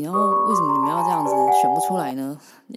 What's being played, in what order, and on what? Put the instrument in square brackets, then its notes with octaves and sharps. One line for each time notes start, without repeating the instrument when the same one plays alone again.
[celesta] G4 B4 D5 C#6 D#6
B5 C#6
C6 D6
A#5 C6
A5 B5
G#5 A#5
G5 A5
G4 B4 D5 A5
G#5
G5
F#5 G#5